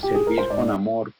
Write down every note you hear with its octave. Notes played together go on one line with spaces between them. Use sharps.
G4
G#4
A#4
C5
G#2 D5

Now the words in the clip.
servir con amor,